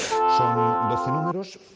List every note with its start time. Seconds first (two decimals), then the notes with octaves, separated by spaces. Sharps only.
0.12 C4 F4 A4
0.57 A4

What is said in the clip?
Son 12 números